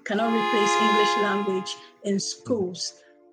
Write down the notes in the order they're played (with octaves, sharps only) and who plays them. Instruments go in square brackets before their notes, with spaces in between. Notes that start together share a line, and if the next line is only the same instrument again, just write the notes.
[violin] F4 G#4